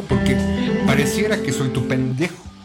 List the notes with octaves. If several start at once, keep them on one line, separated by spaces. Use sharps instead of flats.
E2 G3
E2 B3
A3
G3
A3
C3
C3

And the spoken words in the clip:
Porque pareciera que soy tu pendejo.